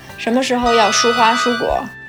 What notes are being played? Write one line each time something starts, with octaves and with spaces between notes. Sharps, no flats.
E5 D6 D#6 F#6